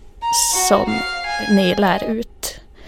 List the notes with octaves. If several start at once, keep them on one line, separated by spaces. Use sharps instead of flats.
A#5
F#4
F5
G#5
D#5